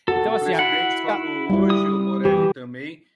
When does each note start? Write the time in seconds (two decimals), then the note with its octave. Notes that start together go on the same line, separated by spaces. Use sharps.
0.08 F#4 A4
0.59 E4 F#5
1.50 G3 E4
1.70 D#6
2.25 E3 G4